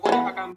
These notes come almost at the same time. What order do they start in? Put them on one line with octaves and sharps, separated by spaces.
G#3 E3 B3